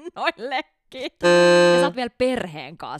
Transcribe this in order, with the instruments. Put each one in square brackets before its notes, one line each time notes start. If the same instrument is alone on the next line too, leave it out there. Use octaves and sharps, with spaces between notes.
[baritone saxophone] F3